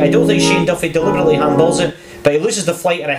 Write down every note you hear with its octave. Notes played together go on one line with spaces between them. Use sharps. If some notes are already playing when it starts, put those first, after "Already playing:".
Already playing: E3 G#3 C#4
G#4 A#4
D3 F#3 A#3 C#4 A4 B4
B4 C#5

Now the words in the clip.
I don't think Shane Duffy deliberately handballs it, but he loses the flight and it